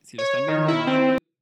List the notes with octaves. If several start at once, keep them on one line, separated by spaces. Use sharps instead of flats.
C#5
D#3
E4
C4